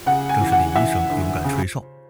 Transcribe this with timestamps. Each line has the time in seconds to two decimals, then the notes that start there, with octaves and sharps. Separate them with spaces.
0.06 C#3 F#5
0.29 G#5
0.41 E3
0.52 F#5
0.75 E3 E5
1.10 D2
1.44 C#3